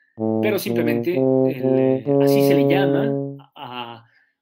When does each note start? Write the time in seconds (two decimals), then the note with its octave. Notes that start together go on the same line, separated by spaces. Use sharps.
0.19 A2
0.67 A#2
1.14 C3
1.61 C3
2.08 C#3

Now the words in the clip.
pero simplemente eh, así se le llama a,